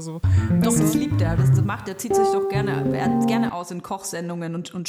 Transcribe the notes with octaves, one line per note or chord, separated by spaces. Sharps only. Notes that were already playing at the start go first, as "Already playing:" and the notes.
F#2
A2
F3
A#3
D#3
D4
G#2
A1
C3
G#2
G4
C#3
C4
A#3